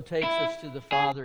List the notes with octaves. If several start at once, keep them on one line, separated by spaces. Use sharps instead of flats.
E4
G#4